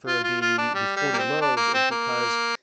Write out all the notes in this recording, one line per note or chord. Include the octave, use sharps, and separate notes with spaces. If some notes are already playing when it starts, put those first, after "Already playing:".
F4
F4
F4
D4
G3
G3
A#3
C4
D4
A#3
C4
A#3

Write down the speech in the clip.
for the the forty loaves is because